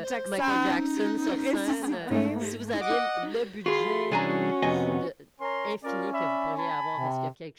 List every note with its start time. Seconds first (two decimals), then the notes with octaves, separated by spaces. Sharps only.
0.02 C5
0.39 C#4 B5
0.53 D#4
2.11 G#2 A3
2.81 D#5 F#5 D6
3.66 F4 F#4 G#4 B5 C6
4.11 C2 E3 C#4 D4 F#4 G#4 G#5 A#5
4.62 F2 C3 B3 D#5 G#5
5.40 C#4 A#4 A#5 C6
5.83 C#4 F4 A#4 D5
6.12 D5 E5 B5
6.57 G#5 A5 B5
6.96 C3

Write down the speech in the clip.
euh, Jackson, Michael Jackson sur scène, euh, si vous aviez le budget que- de, infini que vous pourriez avoir, est-ce qu'il y a quelque